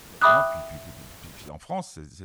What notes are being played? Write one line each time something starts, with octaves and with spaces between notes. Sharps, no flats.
E5 G5 B5 D6 D#6 F#6